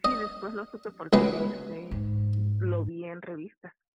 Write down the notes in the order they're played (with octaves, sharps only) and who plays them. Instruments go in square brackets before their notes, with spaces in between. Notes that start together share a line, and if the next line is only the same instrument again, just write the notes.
[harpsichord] D#5
C#2 G#3 B4
[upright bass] G#2